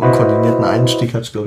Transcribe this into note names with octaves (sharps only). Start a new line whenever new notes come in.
E4 F#4 B4 C5 D#5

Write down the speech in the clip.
unkoordinierten Einstieg hatte ich, glaube